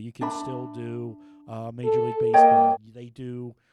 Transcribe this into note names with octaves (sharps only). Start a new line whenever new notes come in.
D4 E5 B5
A4
A#3 C#5 D#5 G5